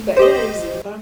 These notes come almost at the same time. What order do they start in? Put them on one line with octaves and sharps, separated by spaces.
C5 G4 D#5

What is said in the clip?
בערב זה דבר